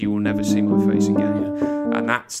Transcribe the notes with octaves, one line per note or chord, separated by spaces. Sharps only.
G#2
D4
G#2
G3
G#2
D4
D4
D4
A#3